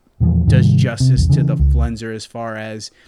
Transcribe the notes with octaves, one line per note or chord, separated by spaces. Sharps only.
E2 A#2 E3 F3
G#2 C3 D#3 G3
C3
A#1 E2
C#3 E3
C#2